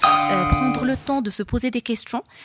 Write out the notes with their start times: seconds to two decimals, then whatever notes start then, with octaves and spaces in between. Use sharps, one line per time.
0.04 D3 F5 G5 D#6